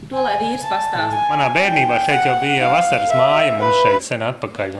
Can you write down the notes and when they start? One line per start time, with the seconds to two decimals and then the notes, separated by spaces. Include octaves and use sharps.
0.14 G#5
0.63 A5
1.12 G#5
1.62 G5
2.11 F#5
2.61 F5
3.10 E5
3.60 B4